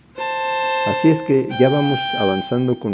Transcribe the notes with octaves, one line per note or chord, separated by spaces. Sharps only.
C5 A5
G5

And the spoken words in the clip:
Así es que ya vamos avanzando con